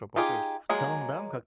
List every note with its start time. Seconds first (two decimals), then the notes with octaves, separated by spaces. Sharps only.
0.16 D#4 F4 G4 G#4
0.69 F#3 G#3 A#3 G#4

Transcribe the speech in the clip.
работаешь. В целом, да, как